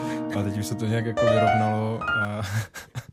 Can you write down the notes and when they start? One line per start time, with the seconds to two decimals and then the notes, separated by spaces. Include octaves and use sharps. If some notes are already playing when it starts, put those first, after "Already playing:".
Already playing: B2 A#3 D#4 A#5
1.17 D5
1.27 D#5
1.37 F5
1.47 F#5
2.01 D#6
2.08 F6